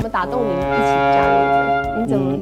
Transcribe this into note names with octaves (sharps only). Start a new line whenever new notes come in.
C#3
F5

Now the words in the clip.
怎么打动您一起加入的？您怎么？